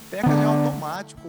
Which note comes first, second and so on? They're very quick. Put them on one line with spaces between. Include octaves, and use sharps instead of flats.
B3 D3 D4